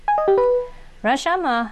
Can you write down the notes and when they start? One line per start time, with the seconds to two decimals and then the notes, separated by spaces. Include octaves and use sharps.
0.08 G#5
0.18 D#5
0.28 G4
0.38 B4